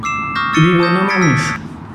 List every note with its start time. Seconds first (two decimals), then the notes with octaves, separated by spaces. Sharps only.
0.03 D6 E6 C7 E7
0.35 C#6 D#6 F6 G6 A#6
0.53 C#6 E6 A6 C#7 D#7 G7
0.80 A5 D#6 G6 A#6
1.09 G#6 A6 B6 C#7 D7
1.21 E6 B6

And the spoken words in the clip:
Y digo, no mames,